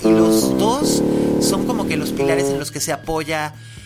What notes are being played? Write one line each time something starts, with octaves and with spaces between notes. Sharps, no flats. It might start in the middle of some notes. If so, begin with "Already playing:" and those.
A2
C2
D1
D#1
C#3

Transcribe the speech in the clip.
y los dos son como que los pilares en los que se apoya.